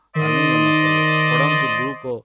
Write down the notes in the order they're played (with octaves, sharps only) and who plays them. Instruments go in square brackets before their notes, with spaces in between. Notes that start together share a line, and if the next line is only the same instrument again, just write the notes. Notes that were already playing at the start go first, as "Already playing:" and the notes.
[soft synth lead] D#3 [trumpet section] C5 D5 D#5